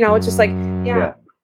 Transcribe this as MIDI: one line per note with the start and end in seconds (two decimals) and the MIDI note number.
0.08 1.04 42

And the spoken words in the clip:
know, it's just like Yeah.